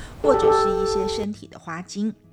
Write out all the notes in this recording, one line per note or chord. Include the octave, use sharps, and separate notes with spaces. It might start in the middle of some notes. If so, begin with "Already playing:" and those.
A4
G4
A4